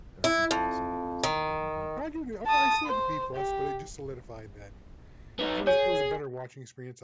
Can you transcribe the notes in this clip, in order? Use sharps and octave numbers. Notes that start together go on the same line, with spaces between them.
E4
F2
D#3
A5 D#6
C5
G4
B3 D#4
G#4 C#5